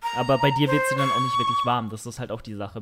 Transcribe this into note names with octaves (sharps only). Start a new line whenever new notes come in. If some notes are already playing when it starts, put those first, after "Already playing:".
A#5
C5
C#6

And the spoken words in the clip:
Aber bei dir wird sie dann auch nicht wirklich warm. Das ist halt auch die Sache.